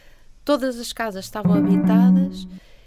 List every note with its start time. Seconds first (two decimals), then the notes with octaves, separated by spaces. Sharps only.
1.44 F3
1.54 D4
1.64 F#3
1.74 D4
1.84 F#3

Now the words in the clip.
Todas as casas estavam habitadas,